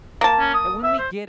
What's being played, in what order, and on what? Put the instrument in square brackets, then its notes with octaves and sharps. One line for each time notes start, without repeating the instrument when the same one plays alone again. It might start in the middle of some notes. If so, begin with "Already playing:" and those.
[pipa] A#3 A5
[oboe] C#4
D#6
E5
C5